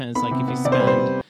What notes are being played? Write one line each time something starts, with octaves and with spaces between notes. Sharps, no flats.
B3 B5
C3
B3
C3 D5
C5
G3 B4
C5
C3